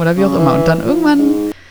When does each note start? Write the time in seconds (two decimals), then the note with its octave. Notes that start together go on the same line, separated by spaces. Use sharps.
0.17 C#3
0.39 E3
0.86 F3
1.19 G#2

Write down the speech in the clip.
oder wie auch immer. Und dann irgendwann,